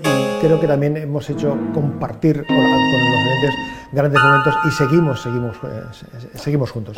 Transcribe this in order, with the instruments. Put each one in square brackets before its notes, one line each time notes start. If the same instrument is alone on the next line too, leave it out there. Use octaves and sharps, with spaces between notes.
[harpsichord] G#3 C4 G#4 C#5
[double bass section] G#2 D#3 E3 A3 A#3
[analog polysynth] D#3 [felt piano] C4 [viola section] A#5
[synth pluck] A5 D#6 F6 F#6